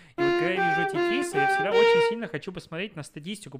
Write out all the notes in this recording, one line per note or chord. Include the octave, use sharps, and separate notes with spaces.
F4
G4
F4
G4
A#4